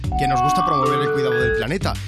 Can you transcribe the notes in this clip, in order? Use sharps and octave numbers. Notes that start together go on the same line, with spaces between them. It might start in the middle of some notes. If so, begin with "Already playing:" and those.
B3 F#5
C#6
D4
D6
A4 E6
F#6
A4
G#6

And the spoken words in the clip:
que nos gusta promover el cuidado del planeta.